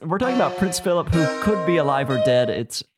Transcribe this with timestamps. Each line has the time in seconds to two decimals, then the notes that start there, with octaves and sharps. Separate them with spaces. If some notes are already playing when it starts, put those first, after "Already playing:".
0.23 F3
1.12 C4 D#4 A#4
2.10 D#5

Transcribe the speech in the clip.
We're talking about Prince Philip, who could be alive or dead. It's.